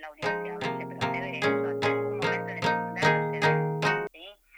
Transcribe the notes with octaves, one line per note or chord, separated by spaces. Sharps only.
F3 G#3 D#4
C3 F3 A#3
C3 F3 A#3
A#2 G#3 C#4 G#4
A#2 G#3 C#4 G#4
F3 A#3 D#4
F3 A#3 D#4
D#3 A#3 D#4 G#4
D#3 A#3 D#4 G#4
F3 G#3 D#4 F#4